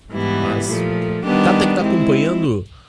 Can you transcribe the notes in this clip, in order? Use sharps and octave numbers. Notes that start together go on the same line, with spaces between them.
G#2 E3 G3 B3 E4
A#2 F3 A3
D#3 G3 B3 D4 G4
G#3 C4 E4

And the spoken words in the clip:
Mas. Cata que tá acompanhando